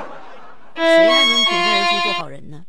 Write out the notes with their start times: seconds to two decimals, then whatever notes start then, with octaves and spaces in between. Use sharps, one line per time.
0.77 E4
1.09 C#6
1.49 F4